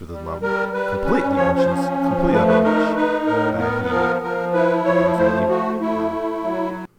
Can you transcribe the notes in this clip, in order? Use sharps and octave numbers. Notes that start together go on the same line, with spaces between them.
G3
G3 A#4
G3 B4
C#4 B4
F3 C#5
C5
C#4
F3
A3 B4
B4
D#4 A#4
D#4 B4
A2 A#4
B3 A#4
B4
F3 A#4
F3 A#4
E4 B4
F3 C#5
A3 C5
A3 F#4
A3 E4
A3
F#3